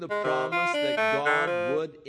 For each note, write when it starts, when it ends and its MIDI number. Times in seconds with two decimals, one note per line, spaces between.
0.10 0.23 56
0.24 0.45 48
0.52 0.72 65
0.74 0.97 62
0.97 1.16 57
1.25 1.45 50
1.46 1.75 53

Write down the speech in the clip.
the promise that God would